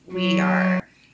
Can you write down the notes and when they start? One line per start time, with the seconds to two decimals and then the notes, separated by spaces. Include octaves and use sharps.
0.14 F#3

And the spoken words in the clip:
We are